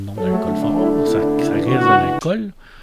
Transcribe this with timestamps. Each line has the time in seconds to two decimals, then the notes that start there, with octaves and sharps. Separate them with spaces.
0.17 F#3 A4
0.32 A3
0.48 D3
0.62 D4
0.77 E4 A4
0.93 A3
1.07 D3 E4
1.22 D4
1.37 C#3 E4
1.53 E3
1.68 C#3 F#4
1.83 G#3
1.97 C#3